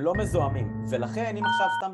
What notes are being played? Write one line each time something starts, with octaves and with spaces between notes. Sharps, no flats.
C#2 A#2 A#6
B1 G#2 C#3
A2
A#5 F#6 G7